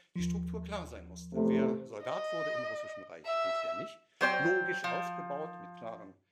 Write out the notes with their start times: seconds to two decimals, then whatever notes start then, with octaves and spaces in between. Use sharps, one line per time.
0.16 D#2 F3
1.33 E2 C3 A3
2.03 D#5
3.25 E5
4.21 F#3 C5 C#5 G5
4.84 F3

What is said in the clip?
die Struktur klar sein musste. Wer Soldat wurde im Russischen Reich und wer nicht. Logisch aufgebaut mit klaren